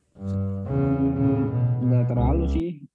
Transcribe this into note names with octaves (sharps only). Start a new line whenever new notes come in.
G2
E2 C#3
A2 C#3
B2
B2
C#2